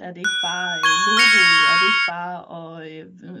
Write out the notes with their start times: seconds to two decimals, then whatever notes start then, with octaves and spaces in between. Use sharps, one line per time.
0.24 F#6
0.83 C#6 G#6 G7
1.17 F6 G#6 A#6 C#7 F7